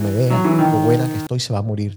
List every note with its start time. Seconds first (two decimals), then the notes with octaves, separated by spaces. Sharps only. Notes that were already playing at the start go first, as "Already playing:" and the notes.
Already playing: E3
0.30 F#3
0.44 E3
0.59 D#3